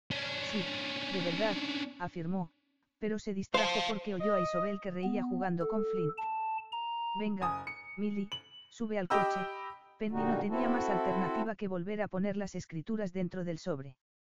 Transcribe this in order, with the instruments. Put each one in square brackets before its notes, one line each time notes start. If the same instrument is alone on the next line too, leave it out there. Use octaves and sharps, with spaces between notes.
[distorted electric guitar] C#4 D4
[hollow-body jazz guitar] C5 [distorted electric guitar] F5 A5
[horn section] D#5
[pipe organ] B3
A4
A5
A#5
[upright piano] F#1 G#5 D#6
C#7
F#7
G4 D#5 G5 B5 E6
[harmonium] A#2 D3 G3 D#4 F#4
C4 E4 F#4 A4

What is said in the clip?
Sí, de verdad, afirmó, pero se distrajo porque oyó a Isobel que reía jugando con Flint. Venga, Milly, sube al coche, Penny no tenía más alternativa que volver a poner las escrituras dentro del sobre.